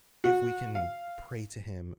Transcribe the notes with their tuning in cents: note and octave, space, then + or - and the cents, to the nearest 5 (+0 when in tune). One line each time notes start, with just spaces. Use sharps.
F#4 -25
F5 -10